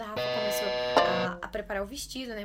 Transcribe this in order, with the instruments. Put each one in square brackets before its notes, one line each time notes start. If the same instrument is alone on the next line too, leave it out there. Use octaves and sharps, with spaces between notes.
[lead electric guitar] B4 D#5
[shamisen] F3 D5